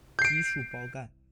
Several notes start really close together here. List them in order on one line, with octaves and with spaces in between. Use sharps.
G6 C7 D7